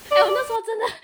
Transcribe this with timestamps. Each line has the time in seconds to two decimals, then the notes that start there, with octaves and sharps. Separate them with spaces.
0.11 D5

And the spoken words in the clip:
哎、欸，我那时候真的